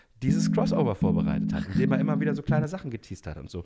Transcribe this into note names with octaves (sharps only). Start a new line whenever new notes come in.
E3 G#3 C4
E3 G#3 C4
E3 G#3 C4
C#3 E3 A3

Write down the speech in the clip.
dieses Crossover vorbereitet hat, indem er immer wieder so kleine Sachen geteased hat und so.